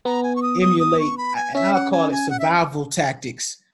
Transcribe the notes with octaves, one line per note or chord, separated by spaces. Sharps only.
B3 A#5
G#5
C#6
D#6
D#6
D#6
C#6
B5
G#5
C#4 E5
F#5
G#5
G#5
F#5
E5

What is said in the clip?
emulate, and I'll call it survival tactics